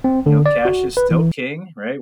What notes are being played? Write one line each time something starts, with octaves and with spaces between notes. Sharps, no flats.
C4
D3
D5
F#4
B4
E3